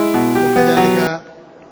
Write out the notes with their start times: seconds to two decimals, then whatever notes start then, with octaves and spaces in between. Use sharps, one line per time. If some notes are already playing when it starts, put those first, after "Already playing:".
Already playing: G#3 E4
0.14 B2
0.35 G4
0.56 B3
0.77 F#3